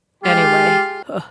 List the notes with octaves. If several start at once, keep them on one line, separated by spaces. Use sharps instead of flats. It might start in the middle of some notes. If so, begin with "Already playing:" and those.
G#3 F4 G4